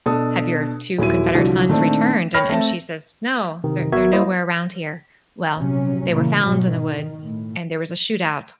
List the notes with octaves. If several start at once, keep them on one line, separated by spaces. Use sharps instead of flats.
B2 D4 A4 D#6
D#1 F#3 E4 D#7
C2 D3 F3 F#3
A#2 D#3 A3 C4 D4
C#5 G5 B5 F6 A#6
A3 C4 E5 A5
C3 D#3
G#1 B3 F#4 A#4 E5 G#6
G3 A#3 E4 C5 D#5
A#1 C3 F#3 C#4
A#2 C#3 E3 A#3
G#2 B2 F#3 G#3
D#3
A2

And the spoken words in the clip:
Have your two Confederate sons returned? And, and she says, No, they're, they're nowhere around here. Well, they were found in the woods and there was a shootout.